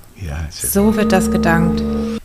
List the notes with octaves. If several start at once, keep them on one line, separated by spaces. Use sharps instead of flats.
A3 A#4 D#6
D2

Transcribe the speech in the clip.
Ja, ist ja So wird das gedankt.